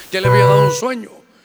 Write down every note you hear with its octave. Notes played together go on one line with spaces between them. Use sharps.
B2 B4
C#3